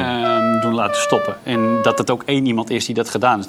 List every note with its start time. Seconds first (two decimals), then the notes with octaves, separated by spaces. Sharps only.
0.24 E5
0.88 D5
1.54 C#5